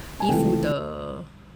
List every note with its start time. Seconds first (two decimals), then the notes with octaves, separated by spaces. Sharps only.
0.20 G#5
0.29 C#2 C3 E3 A3 G5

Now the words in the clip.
依附的